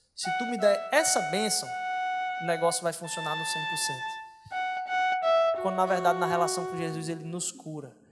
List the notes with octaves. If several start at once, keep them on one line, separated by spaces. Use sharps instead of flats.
F#5
E5
F#5
F#5
A5
F#5
F#5
E5
F#4